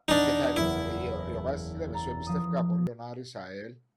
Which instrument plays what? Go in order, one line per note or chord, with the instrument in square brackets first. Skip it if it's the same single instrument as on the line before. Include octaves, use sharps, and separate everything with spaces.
[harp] E2 [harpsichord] D4 D#4
[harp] F#1 E2 [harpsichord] E4
[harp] A#5 A6
F3 D#6